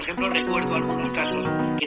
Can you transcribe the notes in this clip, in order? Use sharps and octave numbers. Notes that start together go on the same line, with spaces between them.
B3
F#4
F#3
C#3
B3
F#4
B3
D#4
F#3
D#3
B3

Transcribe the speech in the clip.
ejemplo, recuerdo algunos casos que